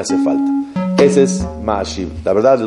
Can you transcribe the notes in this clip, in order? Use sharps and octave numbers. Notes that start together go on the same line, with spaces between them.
C#4
F#3
D#2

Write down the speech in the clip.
hace falta. Ese es Ma'ashiv. La verdad, les